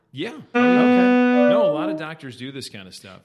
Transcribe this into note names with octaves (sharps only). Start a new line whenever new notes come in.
B3
D5
D#4